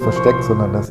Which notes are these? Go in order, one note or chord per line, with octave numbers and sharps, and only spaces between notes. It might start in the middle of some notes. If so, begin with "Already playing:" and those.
Already playing: C2 A#2 F3 C5
C#6
C6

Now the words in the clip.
versteckt, sondern dass